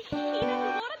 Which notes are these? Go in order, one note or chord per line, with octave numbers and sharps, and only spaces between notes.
D4 F#4 A4 D5 G5
B3